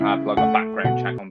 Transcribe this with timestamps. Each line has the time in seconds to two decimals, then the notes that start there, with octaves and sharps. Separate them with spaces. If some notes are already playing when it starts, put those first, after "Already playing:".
Already playing: C#3 E4
0.37 A3 F#5
0.84 B2 F#5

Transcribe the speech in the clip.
have like a background check on